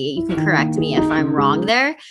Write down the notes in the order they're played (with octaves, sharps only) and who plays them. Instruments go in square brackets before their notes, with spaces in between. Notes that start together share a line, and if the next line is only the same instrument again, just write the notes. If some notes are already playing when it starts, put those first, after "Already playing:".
[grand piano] E4
D#3
A#3
G#4
D#4
C#3
G#3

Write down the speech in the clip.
You can correct me if I'm wrong there,